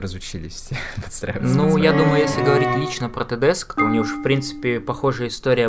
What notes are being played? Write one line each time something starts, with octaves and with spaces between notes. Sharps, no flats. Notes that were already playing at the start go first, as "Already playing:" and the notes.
F#3
D3 C#4
B2 F#4
D4 D#6 C7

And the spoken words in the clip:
разучились подстраиваться. Ну, под я думаю, если говорить лично про Тедеско, то у него уже, в принципе, похожая история